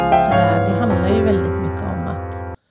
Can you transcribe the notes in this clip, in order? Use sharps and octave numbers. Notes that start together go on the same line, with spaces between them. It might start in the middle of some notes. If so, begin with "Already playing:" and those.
Already playing: C#2 F3 G#3 F5 G#5
F3 E5 G5
G#2 C#5 F5
E3
E3
F2
G3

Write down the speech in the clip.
sådär, det handlar ju väldigt mycket om att